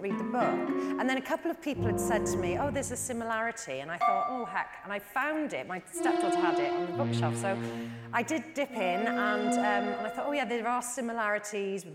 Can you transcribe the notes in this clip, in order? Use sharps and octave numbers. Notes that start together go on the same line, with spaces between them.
A3 B3
F#3 C4 D#4 F4 G4 F5
C#4 F#4
G#1 F#2 F4
F5 F#5 D6
E4 F4
A#2
B3 F5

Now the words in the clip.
read the book. And then a couple of people had said to me, oh, there's a similarity. And I thought, oh, heck. And I found it. My stepdaughter had it on the bookshelf. So I did dip in and, um, and I thought, oh, yeah, there are similarities with